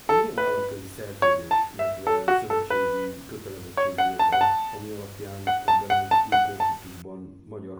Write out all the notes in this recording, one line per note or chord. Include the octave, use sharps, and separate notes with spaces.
A4
B4
C#5
A5
E5
A4
F#4
A4
B4
C#5
F#5
A5
F#5
A5
F#5
A5
F#5
A5
F#5
A5